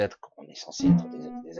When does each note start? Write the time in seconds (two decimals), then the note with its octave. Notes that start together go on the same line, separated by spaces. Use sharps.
0.80 C#4
0.86 F3
0.92 B3